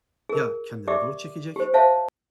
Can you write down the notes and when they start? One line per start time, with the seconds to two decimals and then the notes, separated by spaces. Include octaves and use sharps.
0.29 G#4 A#4
0.88 G4 D5 E5 D6
1.56 G4 C5
1.74 C5 C#5 E5 F5 A5